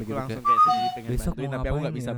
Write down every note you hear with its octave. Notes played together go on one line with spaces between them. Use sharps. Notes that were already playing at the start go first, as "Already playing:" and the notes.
D6
D#6
F#5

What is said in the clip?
gitu langsung kayak sedih pengen besok bantuin tapi aku nggak bisa ya?